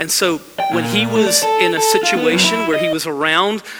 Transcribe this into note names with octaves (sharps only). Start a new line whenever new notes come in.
G5
A#2
A3
D5
A4
A4
F4
B3
F#2
E4
D#5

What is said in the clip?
And so when he was in a situation where he was around